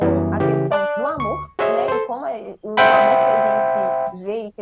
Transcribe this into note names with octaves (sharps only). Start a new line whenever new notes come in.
F#2 E3 F#3 G3 B3 E4
C#3 E3 G4
D5 A5 F#6
D2 C#6
F#4 G#4 C5 C#5 D#5 E5
A4 C5
C5 E5 F#5 G5 B5